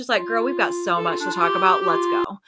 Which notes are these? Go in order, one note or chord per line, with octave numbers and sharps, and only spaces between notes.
F4
A4
F4
D4
F4
G4
G4
F4